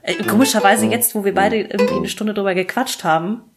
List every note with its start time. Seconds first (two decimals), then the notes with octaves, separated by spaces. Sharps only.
0.12 E4
0.23 A2 F4
0.41 A4
0.60 B4
0.78 A2
1.33 F2
1.79 B4
1.88 E2 C5